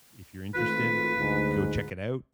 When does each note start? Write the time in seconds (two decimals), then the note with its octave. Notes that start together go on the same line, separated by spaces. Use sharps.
0.55 G#1 A3 F4 B4
1.18 D2 G#2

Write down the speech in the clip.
If you're interested, go check it out.